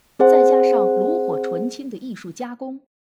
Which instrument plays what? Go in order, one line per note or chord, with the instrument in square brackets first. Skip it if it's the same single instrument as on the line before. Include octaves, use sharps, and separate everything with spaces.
[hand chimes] C4 G#4 C5 F#5